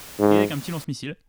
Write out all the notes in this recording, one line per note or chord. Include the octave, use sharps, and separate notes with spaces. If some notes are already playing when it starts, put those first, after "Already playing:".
G#2